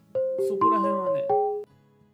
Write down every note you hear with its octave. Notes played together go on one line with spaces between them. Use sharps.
C5
G4
E4 C6
C#5
C#5
G#4 G5